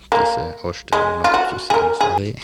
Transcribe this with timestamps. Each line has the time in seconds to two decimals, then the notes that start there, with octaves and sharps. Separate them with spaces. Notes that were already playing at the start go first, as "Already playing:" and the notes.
0.12 A#3
0.93 G#3
1.24 F4
1.34 F#4
1.70 G#4
1.74 A#4
2.01 G#4